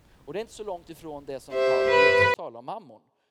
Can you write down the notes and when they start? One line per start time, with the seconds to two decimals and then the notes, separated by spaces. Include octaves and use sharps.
1.51 G4 C5 E5
1.89 B4